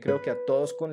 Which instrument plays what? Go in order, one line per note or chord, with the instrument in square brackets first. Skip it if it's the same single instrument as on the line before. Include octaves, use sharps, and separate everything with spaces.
[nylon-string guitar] B4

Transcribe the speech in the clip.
creo que a todos con